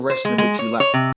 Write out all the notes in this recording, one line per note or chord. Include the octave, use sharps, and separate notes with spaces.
C5
G#3
G#3
C#5
C#5
C3